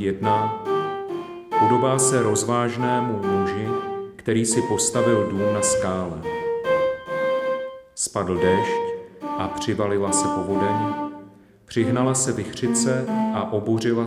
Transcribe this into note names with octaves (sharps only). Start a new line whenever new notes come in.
A4
G4
F4
A4
G4
A4
G4
G4
A#4
C5
C5
A#4
C5
C5
A#4
D4
D4
D4
C4
A#3
A3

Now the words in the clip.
jedná, podobá se rozvážnému muži, který si postavil dům na skále. Spadl déšť a přivalila se povodeň, přihnala se vychřice a obořila